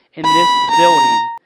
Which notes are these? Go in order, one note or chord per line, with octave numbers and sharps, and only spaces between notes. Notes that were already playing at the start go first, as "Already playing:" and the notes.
B5
A#5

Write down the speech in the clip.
in this building